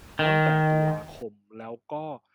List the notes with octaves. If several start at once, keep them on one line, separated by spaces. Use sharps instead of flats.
D#3